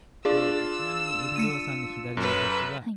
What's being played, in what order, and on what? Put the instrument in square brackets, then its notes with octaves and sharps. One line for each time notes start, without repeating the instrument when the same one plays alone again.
[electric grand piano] D4 F4 D5 [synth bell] G#4 [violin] E6
[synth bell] C#7 D#7
[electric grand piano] F#2 [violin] A4 B4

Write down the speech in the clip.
えー、とちなみに海老蔵さんの左の星ははい。